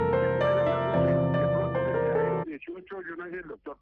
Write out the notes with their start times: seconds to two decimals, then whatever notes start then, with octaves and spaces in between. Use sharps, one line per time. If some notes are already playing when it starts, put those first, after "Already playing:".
Already playing: F1 F2 E3 G3 A#3 A4 A#4
0.13 C5
0.41 D5
0.66 E5
0.93 E2 C3 F3 C4 D5
1.34 D5
1.75 C5
1.94 A#4
2.15 A4